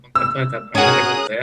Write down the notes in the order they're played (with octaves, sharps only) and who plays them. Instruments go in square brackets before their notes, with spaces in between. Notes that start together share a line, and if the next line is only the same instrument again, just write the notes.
[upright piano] E6
[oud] C#4 F#4 [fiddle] G#4 A#4 [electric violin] D#6 F#6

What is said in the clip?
contento de estar nuevamente con ustedes